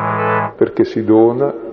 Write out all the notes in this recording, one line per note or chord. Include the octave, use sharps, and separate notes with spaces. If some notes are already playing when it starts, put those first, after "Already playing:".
Already playing: A2 E3 G#3
A4 B4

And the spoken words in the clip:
perché si dona,